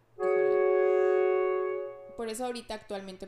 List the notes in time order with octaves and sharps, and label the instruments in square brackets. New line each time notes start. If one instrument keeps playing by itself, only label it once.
[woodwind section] F#4 G#4 C#5